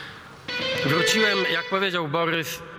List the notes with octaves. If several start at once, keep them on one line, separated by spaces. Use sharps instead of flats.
B4
C5
B4
B4
A4
B4